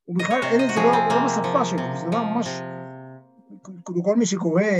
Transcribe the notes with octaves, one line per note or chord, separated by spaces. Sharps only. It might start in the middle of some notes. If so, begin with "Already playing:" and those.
D#5
C#5
C3 C5
D#5
F#4
F3 G#4
C4
C3 A#3
F3
C3
F3
C3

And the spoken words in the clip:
הוא בכלל, אין את זה לא, לא בשפה שלו, וזה דבר ממש... כל מי שקורא